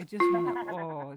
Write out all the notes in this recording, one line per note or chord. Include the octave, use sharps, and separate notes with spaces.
F4